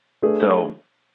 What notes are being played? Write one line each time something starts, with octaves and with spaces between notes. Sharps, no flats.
A3 D4 G#4 B4